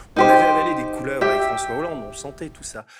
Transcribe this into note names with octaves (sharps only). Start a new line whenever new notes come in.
D#4 G4 C5
G4 E5